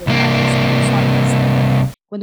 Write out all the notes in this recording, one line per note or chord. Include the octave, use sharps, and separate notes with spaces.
C2 A#3